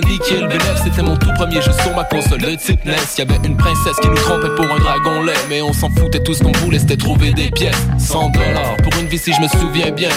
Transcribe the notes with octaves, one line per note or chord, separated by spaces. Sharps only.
C#6
B4
D#5
D#6
A5
G4
F5
C5
F#5
G5
G#5
G#2 G3 G#3
C#6 F6
G#3 C4 A4 D#5 D7
A#2 D#3 A3 D6 F#6
C#6
B4
A1 F3 G3 A3 C4 B4
F2 B2 D3 G#3
G#1 E2 A#2
A#4
F#5
A#4 C5 C#5 D#5
F5 F#5 G#5
F#4 C#5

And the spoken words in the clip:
niquer le bénéf. C'était mon tout premier jeu sur ma console de type NES. Y'avait une princesse qui nous trompait pour un dragon lait. Mais on s'en foutait, tout ce qu'on voulait c'était trouver des pièces. 100 dollars pour une vie si je me souviens bien.